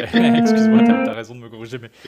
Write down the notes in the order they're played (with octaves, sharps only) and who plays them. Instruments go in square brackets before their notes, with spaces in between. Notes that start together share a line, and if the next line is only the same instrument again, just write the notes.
[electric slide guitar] A#3
A3
A#3
C4